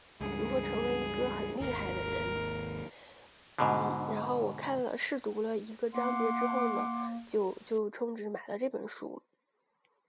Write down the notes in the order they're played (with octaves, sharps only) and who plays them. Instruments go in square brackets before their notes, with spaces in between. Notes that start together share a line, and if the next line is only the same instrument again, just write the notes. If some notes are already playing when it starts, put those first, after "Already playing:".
[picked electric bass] C#2 G2 [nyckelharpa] G#4
[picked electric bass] G#1 D#2 [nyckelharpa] A#4
[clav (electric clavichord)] G#2 B2 D3
[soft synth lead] A#3 [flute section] F#5 C6 D6